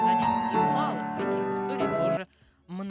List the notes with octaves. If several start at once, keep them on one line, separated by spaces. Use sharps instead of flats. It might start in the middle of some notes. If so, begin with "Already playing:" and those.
Already playing: A#2 F#3 A3 A5
A#5
D3 F#3 A3 A5
B2 G3
C#3 E3 G#3 E5